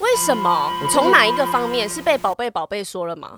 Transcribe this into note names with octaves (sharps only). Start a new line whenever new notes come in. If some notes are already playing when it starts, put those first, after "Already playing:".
F3 B5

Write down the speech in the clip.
为什么？从哪一个方面是被宝贝宝贝说了吗？